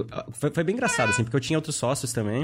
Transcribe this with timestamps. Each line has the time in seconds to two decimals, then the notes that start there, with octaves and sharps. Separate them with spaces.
0.86 B4
0.92 A#4
0.98 A4
1.04 B4